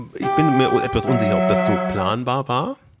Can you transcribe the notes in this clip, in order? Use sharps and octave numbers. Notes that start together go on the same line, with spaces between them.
G4
F#3 E5